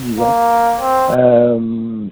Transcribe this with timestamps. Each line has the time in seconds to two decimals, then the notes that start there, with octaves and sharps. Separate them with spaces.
0.20 A#3
0.79 C4